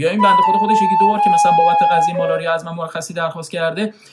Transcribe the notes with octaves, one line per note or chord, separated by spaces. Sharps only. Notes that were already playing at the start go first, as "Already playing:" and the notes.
B5
A5
A5
G#5
C#5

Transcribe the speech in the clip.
یا این بنده خود خودش یکی دو بار که مثلا بابت قضیه مالاریا از من مرخصی درخواست کرده